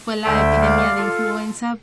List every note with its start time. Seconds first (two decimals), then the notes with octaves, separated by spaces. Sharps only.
0.25 D2 D3 A3 E5 G5
0.61 D5 F5
0.97 F4 A4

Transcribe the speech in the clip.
fue la epidemia de influenza,